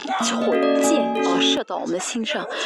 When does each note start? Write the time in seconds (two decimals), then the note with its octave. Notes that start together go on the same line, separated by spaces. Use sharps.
0.20 A#3 F5
0.42 D#5
0.52 C#4 F#4 A4
0.63 D5
0.84 A#3 G#5
1.15 C#4 F#4 A4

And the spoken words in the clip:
火箭啊射到我们的心上。